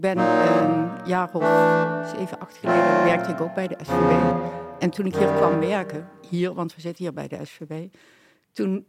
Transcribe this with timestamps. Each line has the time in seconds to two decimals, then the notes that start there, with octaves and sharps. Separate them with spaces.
0.16 A#2 F#3 A#3 D#4
1.40 E3 A3 D4
2.64 A#2 F#3 A3 C4 F4
3.87 E2 C#3 F3
5.11 F#2 D#3 G3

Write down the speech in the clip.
ben een jaar of zeven, acht geleden werkte ik ook bij de SVB. En toen ik hier kwam werken, hier, want we zitten hier bij de SVB, toen